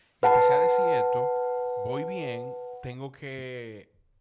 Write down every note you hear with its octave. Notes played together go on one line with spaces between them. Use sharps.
B4 F#5 A5